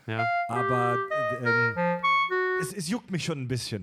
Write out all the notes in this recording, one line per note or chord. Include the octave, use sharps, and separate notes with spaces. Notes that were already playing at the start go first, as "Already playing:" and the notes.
F5
G4
D#5
A#4
F3
C#6
F#4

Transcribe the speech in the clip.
Mhm, ja. Aber ähm, es, es juckt mich schon ein bisschen.